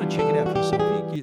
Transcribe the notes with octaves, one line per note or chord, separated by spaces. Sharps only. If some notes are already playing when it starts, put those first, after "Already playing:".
Already playing: E3 G3 B3 D4 F4
A4
F#4
G4
G4
G#4